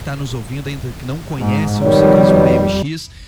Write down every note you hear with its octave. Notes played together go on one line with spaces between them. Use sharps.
G#2
F2 B2 D#3 G3 C#5